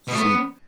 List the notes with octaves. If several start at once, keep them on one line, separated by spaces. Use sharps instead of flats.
B2
A3
B3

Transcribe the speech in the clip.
Sí.